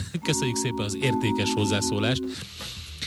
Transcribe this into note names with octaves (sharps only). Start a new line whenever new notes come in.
A3 C#4 F#4 A#5
A3 C4 D#4 F#4 A5
A#5
A5
C4 F#4